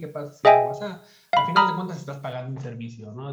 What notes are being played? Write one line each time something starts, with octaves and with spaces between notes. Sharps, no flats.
G#4 D#5 E5 G5 G#5
F5 B5
A#5 B5 D#6 F6